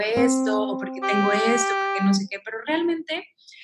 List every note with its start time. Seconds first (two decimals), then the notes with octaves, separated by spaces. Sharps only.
0.17 C4
1.03 G4